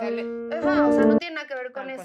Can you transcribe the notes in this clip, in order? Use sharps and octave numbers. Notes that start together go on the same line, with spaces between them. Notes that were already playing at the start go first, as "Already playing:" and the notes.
Already playing: A#3
D4
D4
A#3
A3